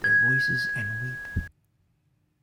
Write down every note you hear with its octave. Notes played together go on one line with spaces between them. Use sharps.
G#6